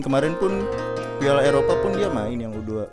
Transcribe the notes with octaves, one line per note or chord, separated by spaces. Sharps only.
C4
D#4
A#3 F4
D#4
A#2
C4
A#2
D#4
A#3 D#4
A#2 G#4
A#3 A#4
C3 F4
C3 D#4